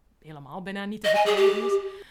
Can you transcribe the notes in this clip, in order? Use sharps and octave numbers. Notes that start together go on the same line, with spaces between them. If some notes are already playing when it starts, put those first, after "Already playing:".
D#5
G#5
G#4
G4